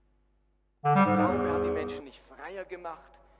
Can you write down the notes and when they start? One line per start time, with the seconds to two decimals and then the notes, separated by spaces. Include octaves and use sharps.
0.84 D3
0.95 G3
1.06 G#2
1.17 G#2
1.28 E2